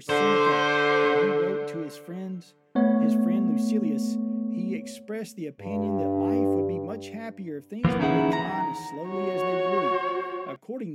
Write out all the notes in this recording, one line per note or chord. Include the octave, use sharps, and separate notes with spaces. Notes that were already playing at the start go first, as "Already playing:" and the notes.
D3 C5
A3 B3 C#5
G2
E3 F3 A#3 B3
C#4 D#4 E4 G#4 F#5
A#5
F#4 C#5